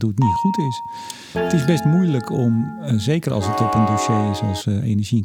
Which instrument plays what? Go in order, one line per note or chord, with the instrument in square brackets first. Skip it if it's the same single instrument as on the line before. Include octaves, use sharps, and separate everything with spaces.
[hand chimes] A#5
[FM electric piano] F2 A3 G#5 F6 A6
[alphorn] C#4 [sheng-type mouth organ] D#4 G#4 [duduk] F#4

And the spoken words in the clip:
doet niet goed is. Het is best moeilijk om, zeker als het op een dossier is als energie en